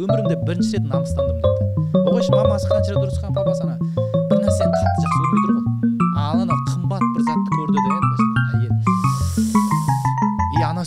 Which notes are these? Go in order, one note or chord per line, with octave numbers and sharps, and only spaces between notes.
C3 D5 E5
E3 C#5
A2
A3
A2
E3 C#5
E2
C#5
E2
G2 C5 D5
G2
D#3
F#3 C#5
F#3 C5
C#5
C3 C5 D5
F#2 C#5
F#2
C#5 D#5
F#2
C3 C#5
E2
C3
D5
E3 C#5
E3
E3
A2 C5
E3 C#5
G#3 C5 D5
F#2 C#5 D#5
F3 D5 E5
E5 F#5
F#2 F5 G5
E3
D#6
C6 D6
C3
C6 D6
G#3 C#6 D#6
A#3
A#2
A#3
F3 D6 E6
G#2
A#3
C3 C#6 D#6
C3
C3
A#3 C6 D6
A#3
A#5 C6
G3
D#3 B5 C#6
G3
A5 B5
G3 C#6 D#6
B2 D6 E6
A3 C#6 D#6
B2 F6 G6
A2
A2
F#3 C6 D6
C3 C#6 D#6
F2
A3
G#3 B5 C#6
D#3 A#5 C6
C3 G#5 A#5
C3 A5 B5
A#5
G#3 A5 B5
F2 A5 B5
A#2 G#5 A#5